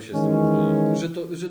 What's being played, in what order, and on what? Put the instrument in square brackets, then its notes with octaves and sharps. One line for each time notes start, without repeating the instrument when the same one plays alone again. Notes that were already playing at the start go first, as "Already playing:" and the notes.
[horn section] D#3 E3 G#3 C#4